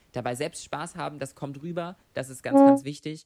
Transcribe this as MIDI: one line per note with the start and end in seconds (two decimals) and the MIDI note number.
2.52 2.71 61